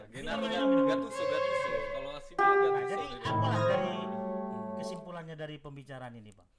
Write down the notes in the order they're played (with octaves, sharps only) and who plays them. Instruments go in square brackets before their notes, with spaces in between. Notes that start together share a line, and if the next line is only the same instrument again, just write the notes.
[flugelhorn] A3
[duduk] C#4 [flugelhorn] C5
[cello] C5 C#5
[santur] G4
[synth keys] A2 C3 D#3 [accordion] E4
[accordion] C5 D#6 [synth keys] F6 G#6 A#6
[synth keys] F#3 G3 C#5 [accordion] A3